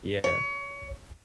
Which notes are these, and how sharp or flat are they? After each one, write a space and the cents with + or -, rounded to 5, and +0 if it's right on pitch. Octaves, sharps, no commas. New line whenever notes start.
C#5 +25